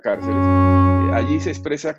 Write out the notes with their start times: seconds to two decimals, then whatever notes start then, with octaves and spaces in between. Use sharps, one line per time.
0.18 F#2 C#4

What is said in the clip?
cárceles. Eh, allí se expresa